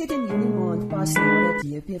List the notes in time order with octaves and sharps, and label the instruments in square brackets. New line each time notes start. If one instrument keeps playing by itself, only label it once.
[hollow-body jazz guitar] C#5
B2 G#3
D#3
[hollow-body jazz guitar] G#3 D4 [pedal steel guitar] B4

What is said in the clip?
het in Junie maand pas nadat JP